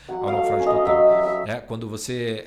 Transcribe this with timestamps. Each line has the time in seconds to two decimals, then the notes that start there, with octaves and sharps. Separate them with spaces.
0.09 F#3 F#5
0.28 F5
0.34 A3
0.59 C#4
0.66 D#5
0.85 F#3 E5
1.11 F#3
1.23 E5